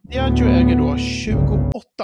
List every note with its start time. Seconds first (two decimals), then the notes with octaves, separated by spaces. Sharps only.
0.11 D2 A2 B3
1.26 G1 C2 G2 C#3